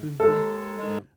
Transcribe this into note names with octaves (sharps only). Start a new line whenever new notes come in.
D#2 D#3 G#3 A4
D#3 G#3